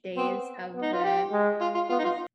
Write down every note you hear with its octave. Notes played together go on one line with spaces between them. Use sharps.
B3 C4
B3
D#4
F4
G4
G#3
F4
F4
B3 F4
D#4
F4